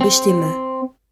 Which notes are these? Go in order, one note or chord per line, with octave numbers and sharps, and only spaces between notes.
C4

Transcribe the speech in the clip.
bestimme.